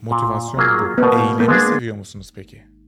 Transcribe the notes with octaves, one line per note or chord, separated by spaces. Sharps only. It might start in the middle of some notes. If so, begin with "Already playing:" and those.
A#2
F#3 A#3 F4 G#4
B3
B2 A#3
A#3
G#3 B3 D4 G#4